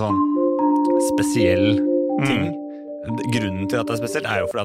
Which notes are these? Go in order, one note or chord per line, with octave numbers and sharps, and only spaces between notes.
D4 C6
F4 C5
D4 A#5
F4 C5
D4
F4 C5
D4
F4 C5
D4 G5
A#4 D5
D4
A#4 D5
D4 A#5
G4 D5
D4
G4 D5
G4
A#4 D5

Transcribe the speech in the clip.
sånn spesiell ting. Grunnen til at det er spesielt, er jo fordi